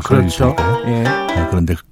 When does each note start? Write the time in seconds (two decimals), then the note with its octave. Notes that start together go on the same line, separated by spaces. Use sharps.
0.10 E3
0.43 E3
0.58 A#3 A#4
0.74 A#3
1.05 G3 C#4 G4
1.28 E4
1.37 G3